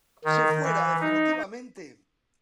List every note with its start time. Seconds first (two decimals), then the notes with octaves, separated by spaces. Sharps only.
0.25 D#3
0.63 E3
1.00 D#4